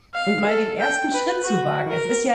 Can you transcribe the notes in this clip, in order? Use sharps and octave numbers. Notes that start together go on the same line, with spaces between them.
F5
A4
G5
B4
F#4
A#4